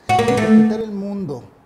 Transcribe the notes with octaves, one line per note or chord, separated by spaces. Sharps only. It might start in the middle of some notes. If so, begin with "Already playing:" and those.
F#4
A#3
B3
A3